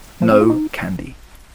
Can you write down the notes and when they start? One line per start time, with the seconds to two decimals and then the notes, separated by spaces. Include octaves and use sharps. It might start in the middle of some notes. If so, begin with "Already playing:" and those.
0.22 F3
0.31 C4
0.40 F4
0.50 D#4